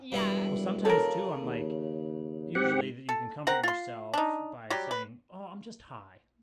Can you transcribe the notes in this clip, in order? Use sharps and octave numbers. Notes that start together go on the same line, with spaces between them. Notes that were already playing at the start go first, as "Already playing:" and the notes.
E1 G2 E4
C#3 A4 A#4
D#2
G#2 C4 G4 F#5
A4
C4 A#4 F#5
F4 C6
D4 D#4
F#3 G3 G4
B4